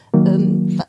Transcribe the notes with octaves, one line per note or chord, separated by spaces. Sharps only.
D#3 F#3 A#3